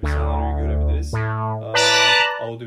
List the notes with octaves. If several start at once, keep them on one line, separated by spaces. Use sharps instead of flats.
D2
A2
B4 D5 A5 A#5 F#6